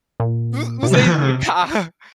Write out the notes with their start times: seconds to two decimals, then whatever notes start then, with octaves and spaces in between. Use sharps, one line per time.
0.20 A#2
0.83 A#2
0.87 C3